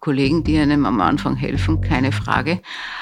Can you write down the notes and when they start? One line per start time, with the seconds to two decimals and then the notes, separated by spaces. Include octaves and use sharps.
0.24 A#1
0.45 D#1
0.63 D#1
1.03 G1
1.55 F#1
1.95 G#2
2.22 B2
2.36 G#2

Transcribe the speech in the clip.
Kollegen, die einem am Anfang helfen, keine Frage.